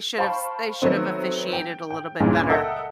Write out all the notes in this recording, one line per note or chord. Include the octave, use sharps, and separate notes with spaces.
C5 F5 G5 A5 B5 C#6
D#3 F#3 A3 B3 C4
G5
G5
C#2 G2 A#2 C#3 E3 G#3
A4 A#4 D#5 E5 F#5 G5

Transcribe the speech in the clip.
should have they should have officiated a little bit better.